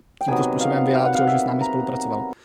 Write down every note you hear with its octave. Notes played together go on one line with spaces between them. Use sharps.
G5
C3 D#3 F#3 B3 G#5
F5
F5
F#5
F5
E5
A#5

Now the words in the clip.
tímto způsobem vyjádřil, že s námi spolupracoval.